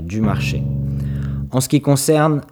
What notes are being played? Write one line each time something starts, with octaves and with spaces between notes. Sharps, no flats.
C#2 A#2 C#3